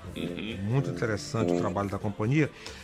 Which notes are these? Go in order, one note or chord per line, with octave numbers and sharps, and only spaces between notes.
F2
F2
F2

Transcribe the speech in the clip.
Uhum. Muito interessante o trabalho da companhia.